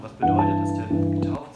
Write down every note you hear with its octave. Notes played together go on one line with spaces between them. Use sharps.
G2 E3 F#5
A5
G2 E3